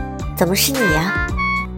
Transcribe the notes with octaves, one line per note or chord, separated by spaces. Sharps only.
C5
F4
C#6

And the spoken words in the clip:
：“怎么是你呀？”